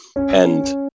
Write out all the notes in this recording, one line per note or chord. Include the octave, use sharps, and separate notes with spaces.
C#4